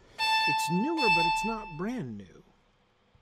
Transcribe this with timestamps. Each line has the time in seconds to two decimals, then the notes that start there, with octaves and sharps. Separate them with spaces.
0.19 A5
0.98 A5